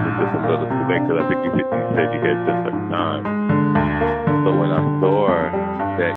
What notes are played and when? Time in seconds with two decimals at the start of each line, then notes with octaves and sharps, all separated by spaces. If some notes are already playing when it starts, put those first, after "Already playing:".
Already playing: A#1 G#2
0.18 G3
0.44 A#2
0.70 C3
0.95 D4
1.20 C4
1.46 C4
1.72 A#2
1.97 A#2
2.22 F3
2.48 F3
2.73 G#2
2.99 G#2
3.25 G#3
3.49 D3
3.75 D2
4.01 A#3
4.27 D3
4.52 G3
4.77 D3
5.03 G3
5.28 F2
5.53 G3
5.79 G2